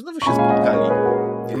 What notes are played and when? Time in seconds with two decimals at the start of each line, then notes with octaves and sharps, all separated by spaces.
0.22 C#6
0.26 A#2 G#3 C#4 G#5 B5
0.39 F5 G#5
0.50 D#5 F#5
0.63 D#5
0.74 A#4 C#5
0.90 G#4 B4
1.05 F#4 A#4